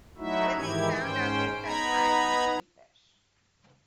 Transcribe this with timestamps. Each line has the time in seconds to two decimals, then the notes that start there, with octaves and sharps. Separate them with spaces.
0.18 F#3 A3 D#4 E4 F#4 E5
0.57 G#2 D#3 E3 E4 G4 G#6
0.98 G#2 C#4 C5 G5
1.64 B3 D#4 A#5 B5 G#6